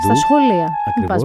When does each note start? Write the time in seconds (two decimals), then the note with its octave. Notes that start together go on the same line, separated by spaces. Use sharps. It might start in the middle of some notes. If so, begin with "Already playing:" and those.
Already playing: A5
0.73 G#5